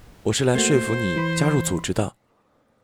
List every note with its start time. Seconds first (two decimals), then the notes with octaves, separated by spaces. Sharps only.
0.55 A3 A#3 F#4 C5
1.16 E3 B5 C6